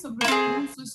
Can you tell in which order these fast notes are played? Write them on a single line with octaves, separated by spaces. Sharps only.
A#3 E4 C4 G#4